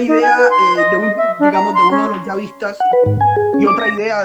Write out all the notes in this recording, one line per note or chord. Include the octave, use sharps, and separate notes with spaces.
D#4
G#5
B4
C6
D#5
D#5
E5
D4
A#5
C6
C#4
F#5
B4
G#2
G#5
G#4
C#4
D6
A#6